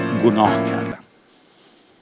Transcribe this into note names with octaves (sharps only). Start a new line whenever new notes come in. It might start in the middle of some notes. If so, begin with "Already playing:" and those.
Already playing: A2 F3 A#3 C#4 E4 C5 D5
A2 F3 A#3 C#4 E4